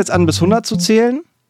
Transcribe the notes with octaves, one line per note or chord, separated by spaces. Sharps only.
G2 F3
F3
F3